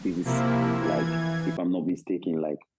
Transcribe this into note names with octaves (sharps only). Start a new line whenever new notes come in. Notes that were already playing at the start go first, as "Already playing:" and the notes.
C3 F3 A#3 E4
E3 G#6